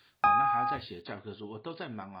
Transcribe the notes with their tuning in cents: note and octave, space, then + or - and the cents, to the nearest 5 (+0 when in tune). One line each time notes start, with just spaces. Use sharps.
G#5 -25 D#6 +0